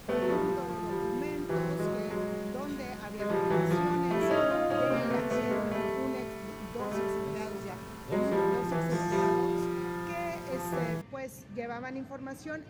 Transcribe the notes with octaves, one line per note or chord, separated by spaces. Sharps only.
A3 B3
F#3
F3 G3
F3
F3
F3 G3
E3 F#3
F#3 G#3
F#3 G#3
G#3
F3 G3
E3 F#3
F3
F3
G3 A3
E4
C#4 D#4
D#4 F4
C#4 D#4
A#3 C4
A#3
A3 B3
A3 B3
G#3 A#3
G3 A3
G#3
G3 A3
F#3 G#3
F3 G3
F3
E3
F3
F3 G3
F3
E3